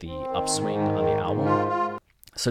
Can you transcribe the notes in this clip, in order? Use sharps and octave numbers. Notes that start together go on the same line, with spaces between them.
C4
D#3
G#2
D#3
G#2
G#2
F4
F4